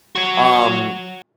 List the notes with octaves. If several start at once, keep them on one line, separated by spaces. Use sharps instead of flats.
F#4 C#5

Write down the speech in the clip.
อืม